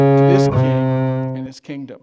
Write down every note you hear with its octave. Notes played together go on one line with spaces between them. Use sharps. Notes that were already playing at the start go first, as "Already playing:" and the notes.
Already playing: C#3
C3